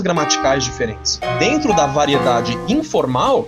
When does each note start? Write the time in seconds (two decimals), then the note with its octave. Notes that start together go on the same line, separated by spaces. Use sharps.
0.16 D#4 G4
1.22 F3 F#3 D#5 F#5
1.70 G#3 G#5
2.13 F2 F3 B3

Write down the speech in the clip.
gramaticais diferentes. Dentro da variedade informal,